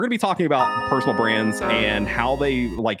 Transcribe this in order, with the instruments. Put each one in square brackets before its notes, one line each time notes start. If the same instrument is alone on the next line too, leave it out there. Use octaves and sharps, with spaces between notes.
[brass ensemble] G#3 B3 C4 [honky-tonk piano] A#5 D#6 [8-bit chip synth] A6
[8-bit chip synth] A#1 [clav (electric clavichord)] A#2 F#3 G3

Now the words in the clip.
going to be talking about personal brands and how they like.